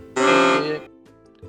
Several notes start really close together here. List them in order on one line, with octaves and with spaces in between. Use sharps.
C3 C#4 D4 F3